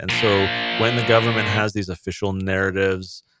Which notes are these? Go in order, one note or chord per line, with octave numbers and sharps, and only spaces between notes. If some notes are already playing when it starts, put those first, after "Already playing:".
A#2 F3